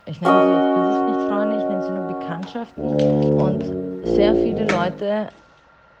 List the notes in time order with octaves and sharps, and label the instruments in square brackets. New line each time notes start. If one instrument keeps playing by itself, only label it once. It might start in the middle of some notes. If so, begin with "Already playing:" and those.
[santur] C#4 F#4 A#4 D#5
[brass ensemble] D2
F#2
A#1
G#1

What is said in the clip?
Ich nenne sie jetzt bewusst nicht Freunde, ich nenne sie nur Bekanntschaften. Und sehr viele Leute